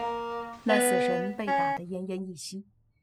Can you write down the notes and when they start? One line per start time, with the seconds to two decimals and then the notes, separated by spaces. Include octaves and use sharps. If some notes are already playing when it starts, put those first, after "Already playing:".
Already playing: A#3
0.69 B3
1.48 C#4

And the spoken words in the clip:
那死神被打得奄奄一息，